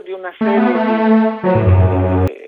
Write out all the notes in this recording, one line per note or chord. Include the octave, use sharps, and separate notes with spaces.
A3
B3
A3
F#3
A2
F#2
F#2